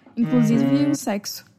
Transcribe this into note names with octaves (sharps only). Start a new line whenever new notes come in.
D#3
C#3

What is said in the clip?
inclusive o sexo.